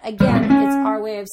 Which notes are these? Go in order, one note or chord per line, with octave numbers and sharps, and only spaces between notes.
G3
A#2
B3
A3
C#4